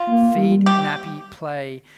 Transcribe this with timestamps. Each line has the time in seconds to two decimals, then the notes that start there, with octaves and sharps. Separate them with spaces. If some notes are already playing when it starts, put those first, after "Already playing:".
Already playing: F4
0.08 A#3
0.37 G3
0.66 G4